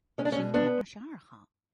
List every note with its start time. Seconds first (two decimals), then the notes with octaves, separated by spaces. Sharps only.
0.18 G#3 C#4
0.25 D4
0.32 C#4
0.36 B2
0.54 B3 D4